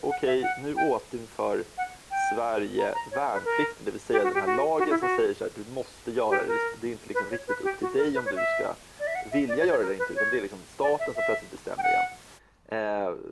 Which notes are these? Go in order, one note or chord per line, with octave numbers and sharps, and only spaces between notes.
F#5
E5
F#5
G5
F#5
G5
A#5
A#5
C#5
B4
A#4
G4
F#4
G4
F#4
F#4
E4
F#4
G4
A#4
B4
C#5
B4
G4
F#4
A#4
B4
C#5
E5
D5
E5
F#5
E5
D5
C#5
C#5
A#4
B4
C#5
D5
E5
E5
G5
F#5